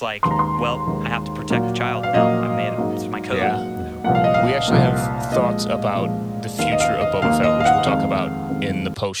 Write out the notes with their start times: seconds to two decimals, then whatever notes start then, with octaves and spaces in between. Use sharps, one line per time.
0.23 D#2 D#3 G#3 C6
0.31 A#5
0.39 C6
0.87 D#2 D#3 G#3
1.50 A#2 F#3 A#3
2.03 F5
2.14 A#2 F#3 A#3 D#5
2.78 G#2 F#3 A#3
3.41 G#2 F#3 A#3 F#5
4.04 C2 A#2 F3 A#3 F#5
4.15 F5
4.24 D#5
4.34 F5
4.68 C2 A#2 F3 A#3
5.31 A#2 F3 G#3 D#5
5.95 A#2 F3 G#3
6.59 D#2 D#3 A#3 F5
6.72 D#5
6.80 F5
7.01 D#5
7.22 D#2 D#3 A#3 F5
7.44 D#5
7.60 F5
7.65 F#5
7.86 F2 D#3 G#3 F5
8.49 F2 D#3 G#3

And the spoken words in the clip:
like, well, I have to protect the child now. I've made it my code. Yeah. No. We actually have thoughts about the future of Boba Fett, which we'll talk about in the post